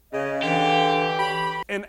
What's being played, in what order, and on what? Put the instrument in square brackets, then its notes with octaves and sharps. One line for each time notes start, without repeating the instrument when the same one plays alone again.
[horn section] C#3 [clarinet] D#5
[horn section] D3 F5 [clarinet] E3 [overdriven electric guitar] G4
[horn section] G4 C#5 B5